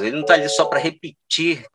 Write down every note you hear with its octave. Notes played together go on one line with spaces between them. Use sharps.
A4 C#5 F#5
B4 F#5 A5